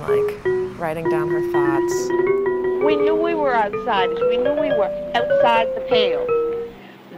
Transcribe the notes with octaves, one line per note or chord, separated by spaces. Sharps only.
G#4
F#4
F4
F4
F4
E4
F4
F#4
F4
F#4
G4
F#4
F#4
G#4
A4
G#4
A4
A#4
B4
D5
D#5
D5
D5
C#5
D5
C5
B4
A#4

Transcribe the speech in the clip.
like writing down her thoughts. We knew we were outsiders. We knew we were outside the pale. We